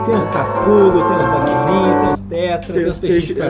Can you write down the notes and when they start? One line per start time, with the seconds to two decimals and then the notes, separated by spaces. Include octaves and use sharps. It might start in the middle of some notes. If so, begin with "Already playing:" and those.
Already playing: F#3 A3
0.13 B2 C#5
0.34 F#3 A3 C5
0.55 A2 C5
0.77 F3 A3
0.98 A2 C5
1.19 F3 A3 C5
1.41 D3
1.62 A3
1.67 F#3
1.83 D3 B4